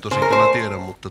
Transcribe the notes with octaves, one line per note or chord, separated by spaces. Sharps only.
C#3 C5
A#4
A3 C5